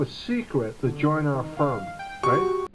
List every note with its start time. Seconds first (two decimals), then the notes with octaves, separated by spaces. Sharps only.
0.86 D3
1.34 D#3
1.57 F5
1.99 G5
2.23 F#4 G4 C#6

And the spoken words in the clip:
a secret to join our firm, right?